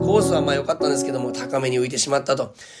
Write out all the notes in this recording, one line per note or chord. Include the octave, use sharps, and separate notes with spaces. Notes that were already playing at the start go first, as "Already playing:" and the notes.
Already playing: E2 B2 F#3
C#4 F#4
C#4 F#4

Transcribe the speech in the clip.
コースはまあ良かったんですけども、高めに浮いてしまったと